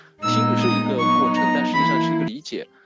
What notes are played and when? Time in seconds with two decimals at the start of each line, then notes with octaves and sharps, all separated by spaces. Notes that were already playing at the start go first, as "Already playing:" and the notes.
0.22 A#2 G#3 B3 D#4 E6
0.60 D#6
0.98 F#3 B3 D#4 C#6
1.35 A#5
1.73 E3 A#3 E4 B5